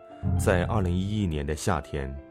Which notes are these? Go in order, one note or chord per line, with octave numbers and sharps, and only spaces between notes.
F#1 B1 F2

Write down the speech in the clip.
在二零一一年的夏天，